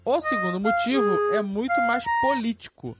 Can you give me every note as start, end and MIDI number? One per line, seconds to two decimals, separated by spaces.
0.23 0.51 75
0.65 0.84 77
0.92 1.39 68
1.69 1.97 77
2.06 2.36 82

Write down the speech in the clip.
O segundo motivo é muito mais político.